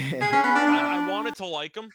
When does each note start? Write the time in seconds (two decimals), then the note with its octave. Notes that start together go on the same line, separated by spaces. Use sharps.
0.21 G#4
0.33 C#4
0.44 B3
0.55 D4
0.67 D4